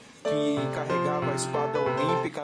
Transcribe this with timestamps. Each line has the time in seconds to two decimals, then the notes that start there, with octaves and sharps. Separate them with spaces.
0.25 A3 D5
0.57 C3
0.90 F3 C5
1.22 C3
1.54 A3 A4
1.75 B4
1.86 C3
1.97 C5
2.08 A4